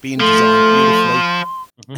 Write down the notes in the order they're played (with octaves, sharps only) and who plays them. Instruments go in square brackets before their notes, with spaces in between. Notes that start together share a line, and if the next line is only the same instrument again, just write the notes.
[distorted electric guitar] F3 [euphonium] A3 [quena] C6